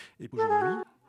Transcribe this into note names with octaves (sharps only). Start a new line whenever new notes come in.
A4
G#4
F#4